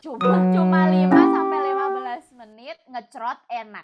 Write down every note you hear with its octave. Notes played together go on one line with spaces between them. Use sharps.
F#3 B4 D#6
A#3 C#4 E4 G4